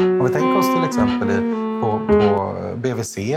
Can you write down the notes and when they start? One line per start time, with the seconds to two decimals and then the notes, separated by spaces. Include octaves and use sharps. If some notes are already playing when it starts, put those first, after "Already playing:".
Already playing: F#3
0.39 C4
0.95 B3
1.24 A#3
1.52 A3
2.09 G#3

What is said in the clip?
om vi tänker oss till exempel i, på, på BVC,